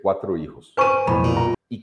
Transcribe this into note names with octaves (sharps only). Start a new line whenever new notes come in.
B4 C5 G#5 C#6 D#7
B1 F2 A2 B5
A#2
A#5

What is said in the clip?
cuatro hijos y